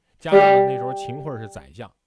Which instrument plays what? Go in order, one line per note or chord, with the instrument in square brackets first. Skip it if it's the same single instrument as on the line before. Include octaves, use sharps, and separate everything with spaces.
[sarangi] G3